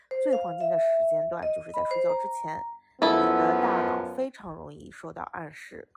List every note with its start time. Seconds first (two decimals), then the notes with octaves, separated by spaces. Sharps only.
0.11 C5
0.33 F5
0.60 E5
1.43 D#5
1.74 B5
1.91 C5
2.10 A#5
3.02 F#2 F3 B3 E4 A4